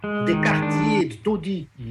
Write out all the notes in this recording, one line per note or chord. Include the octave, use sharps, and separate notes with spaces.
G#3
D#3
D4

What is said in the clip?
des quartiers de taudis